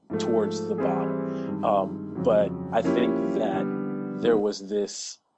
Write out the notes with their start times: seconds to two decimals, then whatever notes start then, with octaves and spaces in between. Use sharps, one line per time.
0.10 G#2 F3 A3
0.78 E3 G3 C4 E4 G#4
1.47 G2 D#3 G#3
2.15 F2 C#3 F#3
2.84 F3 A#3 C#4 E4 G4
3.53 D3 G3 B3
4.22 D#3 F#3 B3 D#4